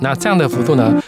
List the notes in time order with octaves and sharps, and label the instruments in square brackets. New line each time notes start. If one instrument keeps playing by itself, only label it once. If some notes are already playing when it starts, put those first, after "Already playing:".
Already playing: [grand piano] F3
F4
A#2
[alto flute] C4
[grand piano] F3 [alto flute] D4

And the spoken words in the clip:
那这样的幅度呢，